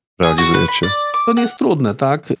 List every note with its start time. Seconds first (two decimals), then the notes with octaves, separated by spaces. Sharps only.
0.23 G#4
0.38 F#4
0.54 B4
0.68 B5
0.83 D5
1.14 D6
1.37 F#5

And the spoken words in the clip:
realizujecie? To nie jest trudne, tak?